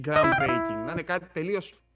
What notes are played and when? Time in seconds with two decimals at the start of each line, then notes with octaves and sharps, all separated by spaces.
0.16 D#5
0.24 E4
0.32 G5
0.40 F5
0.49 E4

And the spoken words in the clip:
groundbreaking. Να είναι κάτι τελείως.